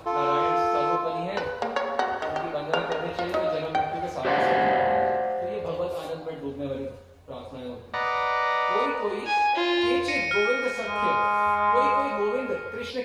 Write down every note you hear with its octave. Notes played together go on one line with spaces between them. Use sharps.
F4 A4
B4
A#3
C#5
F#4
D#3
G4
F5
A#4
F4
D#4
G5
G4 C5 D5 F5 F#5
B4 D5 D#5 F#5 A#5
G#5
F4
A#6 C#7 D#7
F6
G#3